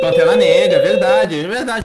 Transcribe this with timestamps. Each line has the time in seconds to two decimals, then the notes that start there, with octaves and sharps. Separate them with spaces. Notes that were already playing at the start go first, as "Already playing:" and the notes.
Already playing: C5
0.12 B4
0.32 B4
0.42 C#5
0.51 C5
0.70 C#5
0.89 C5
1.09 C5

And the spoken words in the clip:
Pantera Negra, é verdade, é verdade.